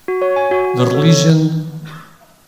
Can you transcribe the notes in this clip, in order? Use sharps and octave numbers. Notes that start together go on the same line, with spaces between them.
F#4
C#5
G#5
F#4
F#4
C#5
A4
C#5